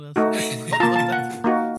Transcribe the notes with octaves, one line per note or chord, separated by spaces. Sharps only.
A3 D#4 F#4
A#5
A#3 F4 A5
A5
F#5
A#3 D#4 F#4